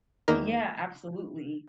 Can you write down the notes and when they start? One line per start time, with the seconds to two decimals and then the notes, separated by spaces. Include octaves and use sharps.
0.28 E2 D#3 A#3 D#4 A#4